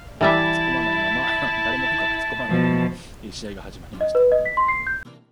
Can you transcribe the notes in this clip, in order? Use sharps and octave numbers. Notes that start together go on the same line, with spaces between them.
E3 G3 E4 E5 A5
B2 F3
D#5
B4
D#5
B6
C6
C7
G6